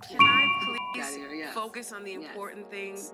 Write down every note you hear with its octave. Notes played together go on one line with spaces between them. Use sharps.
C#6 D7 F7